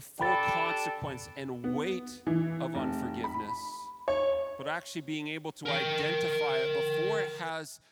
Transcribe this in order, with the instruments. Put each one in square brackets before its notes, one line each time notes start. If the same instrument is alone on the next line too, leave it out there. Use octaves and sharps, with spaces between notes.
[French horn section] D4 G4 A4 [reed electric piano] G5 B5 A6
[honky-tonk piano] B3
E3
F1
B5
C#5
[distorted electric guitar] A#4 G5